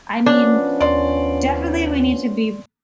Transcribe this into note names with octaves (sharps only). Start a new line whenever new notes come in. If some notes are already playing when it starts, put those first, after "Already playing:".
F3 B3 C#4 D4
D#2 D5 C6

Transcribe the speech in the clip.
I mean, definitely we need to be